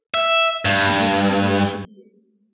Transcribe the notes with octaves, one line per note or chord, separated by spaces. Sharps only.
E5
G2